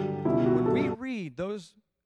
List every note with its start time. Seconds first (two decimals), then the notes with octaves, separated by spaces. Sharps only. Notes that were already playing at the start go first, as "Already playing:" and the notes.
Already playing: G2 D3 F#3 G4
0.25 C#2 B2 G3 E4
0.46 F#4
0.66 G2 F#3 A4
0.81 A4